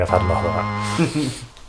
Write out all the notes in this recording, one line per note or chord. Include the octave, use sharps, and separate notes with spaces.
G#2 C6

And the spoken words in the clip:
I've had enough of that.